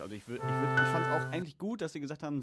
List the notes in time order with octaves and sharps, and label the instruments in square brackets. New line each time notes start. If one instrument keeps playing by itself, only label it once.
[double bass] C3 [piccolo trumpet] A4
[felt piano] F#6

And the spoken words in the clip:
Also ich würde, ich würde, ich fand es auch eigentlich gut, dass sie gesagt haben,